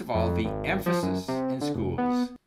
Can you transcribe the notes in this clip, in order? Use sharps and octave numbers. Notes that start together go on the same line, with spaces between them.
F2
G#1
F3
F#2
C3
D3
F1
B3